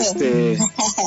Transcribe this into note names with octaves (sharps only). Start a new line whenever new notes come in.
F4
A3
E3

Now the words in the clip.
este,